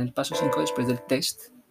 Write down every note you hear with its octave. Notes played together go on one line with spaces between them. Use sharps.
D4 E4 B4 C5 A5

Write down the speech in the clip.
el paso 5, después del test,